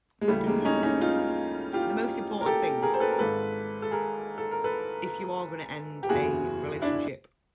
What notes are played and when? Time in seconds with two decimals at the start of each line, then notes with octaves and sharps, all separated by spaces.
0.21 G#3
0.28 D2 C#3 E3 G3 A3
0.46 G#3 A#3
0.65 C#4 D#4
0.83 C#4 D#4
1.01 D#4 F4
1.73 F4 G4
2.41 A#4
2.46 G4 A4
2.82 G#4 A#4
2.94 C5
3.00 A4 B4
3.12 A#4
3.19 G#1 G#2 D#3 A4 B4
3.82 A4
3.91 G#4 A#4
4.38 A4
4.51 A#4
4.64 A4 B4
6.03 G4
6.09 F#1 E2 C#3 E3 F#4 G#4
6.82 D4 E4